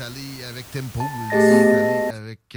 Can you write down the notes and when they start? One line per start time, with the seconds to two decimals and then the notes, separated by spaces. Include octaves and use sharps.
1.00 A5
1.30 A3 G4 G#4 D#5 A6 A#6
1.50 B3 F#4 D#5 A5 A#6